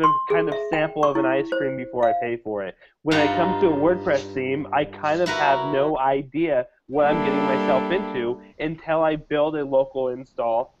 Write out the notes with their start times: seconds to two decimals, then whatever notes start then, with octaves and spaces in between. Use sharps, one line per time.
0.04 C6
0.30 G#4
0.52 E5
0.73 G5
1.03 C#6
1.15 E4
1.52 C5
2.03 F5
3.11 G2 D#4 F4 F#5 A#5
5.26 E4 F#4 A#4 B4
7.00 G3 A#3 D4 E4 G4 A4